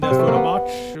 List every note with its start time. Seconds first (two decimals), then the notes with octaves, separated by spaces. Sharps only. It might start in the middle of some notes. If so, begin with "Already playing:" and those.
0.02 C4
0.11 C3
0.19 A3
0.27 A#3
0.36 B3